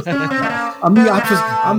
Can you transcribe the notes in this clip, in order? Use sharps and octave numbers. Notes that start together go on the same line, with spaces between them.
C#4
C4
A3
A#3
B3
A#3
A3